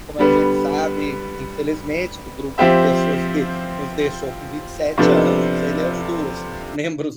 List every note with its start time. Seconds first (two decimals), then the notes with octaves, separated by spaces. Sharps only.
0.19 D3 G3 B3
2.58 F3 C4 G4 C5 E5
4.98 C3 F3 B3 D4 A4